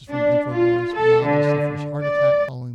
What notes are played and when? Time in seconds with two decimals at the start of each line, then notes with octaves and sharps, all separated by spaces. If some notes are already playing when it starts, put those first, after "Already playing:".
0.11 D4
0.51 F4
0.95 A4
1.25 D3
2.02 D5